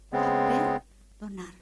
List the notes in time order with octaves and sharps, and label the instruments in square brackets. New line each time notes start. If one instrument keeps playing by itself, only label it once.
[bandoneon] C#3 G#3 B3 C4